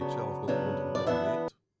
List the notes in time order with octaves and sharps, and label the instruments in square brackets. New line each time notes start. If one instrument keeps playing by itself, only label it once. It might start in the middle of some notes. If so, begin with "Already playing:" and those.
Already playing: [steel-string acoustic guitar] C#3 F#3 B3 D4
C#3 F#3 B3 D4
D5
E3 B3 D4 E5